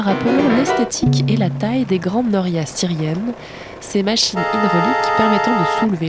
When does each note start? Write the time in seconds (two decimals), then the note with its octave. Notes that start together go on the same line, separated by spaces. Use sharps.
0.08 C3 D#3 B3
0.26 F#3 B3 C#4 F4 F#4
0.38 A#1 D#3 G3 G4
0.50 G#1 B2 E3 F4
0.67 F#4 G4 A#4 B4 E5 B5
1.03 C#3 B3
4.36 G#4 A4 D#5 F5 A5 A#5